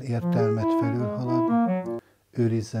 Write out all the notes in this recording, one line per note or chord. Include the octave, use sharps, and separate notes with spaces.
F3
G#4
E4
C#4
G#3
E4
A#3
F#3
A#2